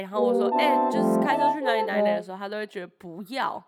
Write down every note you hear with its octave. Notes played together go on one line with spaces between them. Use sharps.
A#3 G4 B4
B3 C4 D4 F#4 E5 A5
F3 G3 A3 C4
E2 D4 D#4 E5 A5
A4 C5 A5
G#3